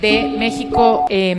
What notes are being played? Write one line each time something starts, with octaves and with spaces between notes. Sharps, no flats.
C#4 A4 F#5
A4 F#5 A5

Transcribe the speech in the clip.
De México